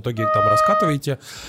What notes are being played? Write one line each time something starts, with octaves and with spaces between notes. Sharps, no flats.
D#5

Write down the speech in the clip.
итоге там раскатываете.